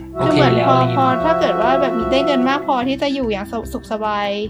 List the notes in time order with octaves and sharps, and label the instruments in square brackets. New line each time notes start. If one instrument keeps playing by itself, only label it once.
[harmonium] F3 F#4 E5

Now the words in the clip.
โอคือเคเหมือนแล้วพออะไรพอเงี้ยถ้าเกิดว่าแบบมีได้เงินมากพอที่จะอยู่อย่างสุขสบาย